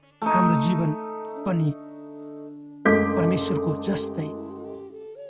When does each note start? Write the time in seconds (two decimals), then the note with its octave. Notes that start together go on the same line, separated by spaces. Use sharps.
0.22 A3 D#4
2.85 F#1 G#3 A3 D6 G6 B6